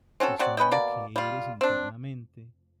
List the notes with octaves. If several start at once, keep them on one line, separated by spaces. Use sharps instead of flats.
C4 C#4 F#4 A4
F#3 C4 F#4 D5
C#4 B4 D#5 G5
B2 A#3 D5
G3 F4
C4 D4